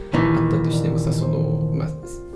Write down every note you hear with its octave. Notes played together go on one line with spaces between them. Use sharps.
D#2 A#2 D#3 E3 D#4